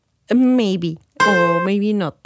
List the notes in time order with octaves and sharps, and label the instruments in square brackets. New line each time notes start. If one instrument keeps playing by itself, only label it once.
[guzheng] C5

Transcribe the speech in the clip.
Maybe. O maybe not.